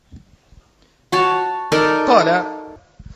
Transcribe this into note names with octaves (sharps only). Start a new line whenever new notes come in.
F#4 C#5 A5
D#4 A4 A#4 D5